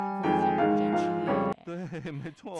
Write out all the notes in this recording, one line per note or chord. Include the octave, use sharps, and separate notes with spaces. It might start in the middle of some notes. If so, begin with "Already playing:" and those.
Already playing: G3 G#5
F2 D#3 G#3 G5
G#5
G5
G#2 D#3 G#3 F5
G#2 F3 G#3 F5
F2 C#3 G3 C#5